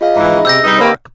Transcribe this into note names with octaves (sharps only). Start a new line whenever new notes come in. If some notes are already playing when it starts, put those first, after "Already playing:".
F4 G#4 D#5 F5
G#2 E3 E5 A#5 B5
C#4 G#4
C3 E6 G6 A#6
G3 D#4 B4 D#5
A#3 C4 G4 B5